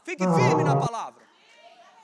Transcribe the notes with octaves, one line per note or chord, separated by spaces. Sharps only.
F#3
E3
B2
D#3
C#3